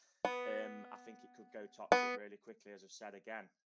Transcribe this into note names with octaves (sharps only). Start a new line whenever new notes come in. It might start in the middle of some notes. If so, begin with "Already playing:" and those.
B3
B3